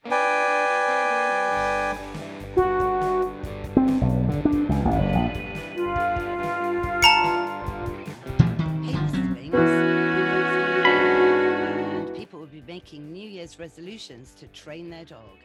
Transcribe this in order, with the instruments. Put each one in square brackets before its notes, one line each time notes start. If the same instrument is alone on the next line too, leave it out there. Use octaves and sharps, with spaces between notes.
[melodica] B4 D5 G5 G#5
[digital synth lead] F#4
[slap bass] C4
B1
D3
D4
C#2
A1
F#1
A#1
[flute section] F4
[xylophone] A5 A#5 C#7
[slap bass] A#2 E3 F3 A3
D#3
G1 D3 D#3 F3
A#1 F#3 C4 C#4
[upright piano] E3 B3 [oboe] C#4 [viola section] F#4
[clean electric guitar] G#2 D4 B5